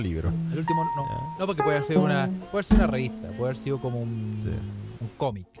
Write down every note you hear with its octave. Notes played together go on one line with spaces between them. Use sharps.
E3
A#5
G#4
F#3
A3 B3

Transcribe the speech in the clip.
libro. El último, no. No, porque puede haber sido una. Puede haber sido una revista, puede haber sido como un, Sí. un cómic.